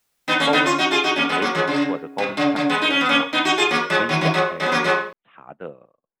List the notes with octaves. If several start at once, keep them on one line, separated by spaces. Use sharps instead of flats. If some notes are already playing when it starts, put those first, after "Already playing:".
B3 D#4
A#3 C#4
B3 D#4
C#4 F4
D#4 F#4
F4 G#4
D#4 F#4
A#3 C#4
G#3 B3
F#3 A#3
F3 G#3
C#3
B2
C#3
C#3
G#3 B3
D#4
C#4
B3
A#3 C#4
B3 D#4
D#4 F#4
F4 G#4
F#3 A#3
F3 G#3
D#3 F#3
D#3 F#3
F3 G#3
F3 G#3
B3
F#3 A#3
F3 G#3